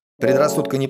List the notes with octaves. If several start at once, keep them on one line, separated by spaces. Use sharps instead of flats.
C#3 F#3 A3 C#4 C#5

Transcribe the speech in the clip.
предрассудка не